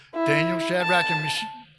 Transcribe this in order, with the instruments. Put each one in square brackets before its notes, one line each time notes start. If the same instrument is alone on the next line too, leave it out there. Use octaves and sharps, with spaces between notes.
[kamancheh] E4
A5